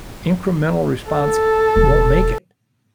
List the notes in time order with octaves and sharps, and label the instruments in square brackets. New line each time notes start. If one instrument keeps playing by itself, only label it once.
[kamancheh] A4
[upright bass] E1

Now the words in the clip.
Incremental response won't make it.